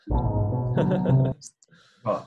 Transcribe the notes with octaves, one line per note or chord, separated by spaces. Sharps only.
A1 B2
G#2
B2
D3 F#3 B3
C3